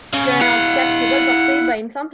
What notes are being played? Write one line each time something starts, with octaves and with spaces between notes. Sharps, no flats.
C#3 C#4
E4 F5 F#5